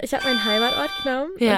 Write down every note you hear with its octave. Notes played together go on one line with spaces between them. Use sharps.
G5 D6